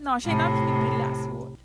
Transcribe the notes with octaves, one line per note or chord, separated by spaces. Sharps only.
A2 C3